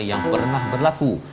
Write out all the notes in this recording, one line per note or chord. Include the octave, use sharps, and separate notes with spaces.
F2
E3
F2